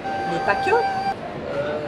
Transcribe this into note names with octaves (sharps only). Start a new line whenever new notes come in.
G5